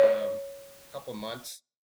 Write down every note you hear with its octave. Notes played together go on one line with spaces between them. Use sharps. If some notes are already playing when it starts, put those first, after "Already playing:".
Already playing: C#5